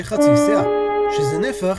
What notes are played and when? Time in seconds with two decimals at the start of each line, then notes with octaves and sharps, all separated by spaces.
0.16 D4
0.62 G#4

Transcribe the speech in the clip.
חצי שאה, שזה נפח